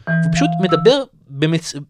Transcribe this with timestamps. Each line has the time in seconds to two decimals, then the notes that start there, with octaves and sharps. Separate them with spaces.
0.07 E3
0.37 F5
0.69 E6